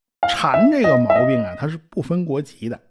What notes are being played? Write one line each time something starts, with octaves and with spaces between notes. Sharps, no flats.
F5
E5
D#5
E5
D#5